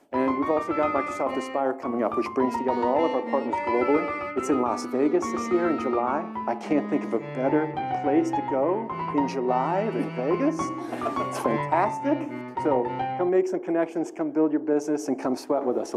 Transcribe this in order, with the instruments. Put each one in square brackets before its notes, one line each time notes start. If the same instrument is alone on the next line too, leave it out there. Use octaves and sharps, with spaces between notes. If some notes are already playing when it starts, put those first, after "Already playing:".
[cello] D4 [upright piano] B5
[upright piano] C6
[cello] D#4 [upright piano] C#6
[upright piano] D6
[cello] D4 [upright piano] E6
[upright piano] D#6
D6
D#6
[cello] C4 [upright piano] C6
[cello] A3 [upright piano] C#6
[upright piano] D6
C6
[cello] A#3 [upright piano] B5
[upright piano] A#5
[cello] B3 [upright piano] A#5
[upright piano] A#5
[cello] C4 [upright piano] A5
[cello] A#3
[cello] D4 [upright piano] A#5
[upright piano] B5
E6
D#6
D6
D#6
[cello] C4 [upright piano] E6
[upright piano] D#6
[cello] B3 [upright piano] D6
[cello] A#3 [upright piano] C#6
[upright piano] D6
D#6
E6
D#6
D6
[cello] A3 [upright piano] C#6
[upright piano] B5
[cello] G#3
D3
[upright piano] A5
[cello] C3 [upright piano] G5
[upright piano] F#5
F#5
G#5
A#5
[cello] C#3
[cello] E3 [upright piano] C6
[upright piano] B5
C6
[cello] F3 [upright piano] A#5
[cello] E3
[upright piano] C6
[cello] C3 [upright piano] C#6
[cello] B2
[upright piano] D6
[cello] C3 [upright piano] C#6
[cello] D3 [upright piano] C6
[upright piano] B5
[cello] C#3 [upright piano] A#5
[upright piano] A5
[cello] C3
B2
[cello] C3 [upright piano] A#5
[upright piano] A#5
[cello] C3 [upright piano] A5
[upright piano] G5